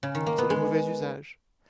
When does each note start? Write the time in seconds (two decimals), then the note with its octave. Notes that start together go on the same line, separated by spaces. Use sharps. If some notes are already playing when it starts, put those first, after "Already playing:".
0.03 C#3
0.15 D#3
0.26 A#3
0.38 B3
0.50 G#3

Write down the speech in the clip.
C'est le mauvais usage,